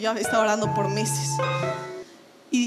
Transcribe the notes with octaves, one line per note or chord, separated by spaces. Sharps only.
A#4 D#5 F#5
C#3 E3 G#4 A5
C5 D#6
F#4 E5